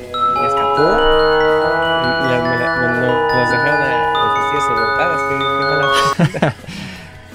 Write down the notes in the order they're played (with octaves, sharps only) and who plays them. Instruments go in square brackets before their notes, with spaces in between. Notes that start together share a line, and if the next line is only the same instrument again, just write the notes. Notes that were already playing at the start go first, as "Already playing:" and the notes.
Already playing: [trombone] B2
[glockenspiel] E6
[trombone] C#3 [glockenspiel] G#5
[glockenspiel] B5
[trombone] D#3 [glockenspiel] F#6
[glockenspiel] F#7
F#6
B6
[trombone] E3 [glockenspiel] F#6
[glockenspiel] F#7
F#6
B6
A6
F#6
[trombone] D#3 [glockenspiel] G#5
[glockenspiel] B5
A6
F#6
G#5
B5
[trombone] C#3 [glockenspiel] D#6
[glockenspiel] C#7
[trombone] C#3 [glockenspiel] D#6
[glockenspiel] F#6
D#6
C#7
[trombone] C#3 [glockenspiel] D#6
[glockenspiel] F#6
C#6